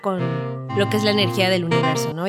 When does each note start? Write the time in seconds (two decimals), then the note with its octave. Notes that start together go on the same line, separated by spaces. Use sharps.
0.18 C3 A#3
0.69 A2 C4
1.20 A#2
1.71 C3 A#3
1.83 C4
1.94 A#3